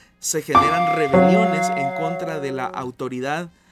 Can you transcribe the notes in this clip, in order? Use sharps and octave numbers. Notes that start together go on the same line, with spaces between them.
F5 D6
F#3